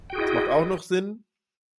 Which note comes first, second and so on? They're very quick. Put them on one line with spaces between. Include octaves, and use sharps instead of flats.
G5 F#4 G#4 E4 D#5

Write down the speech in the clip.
Das macht auch noch Sinn.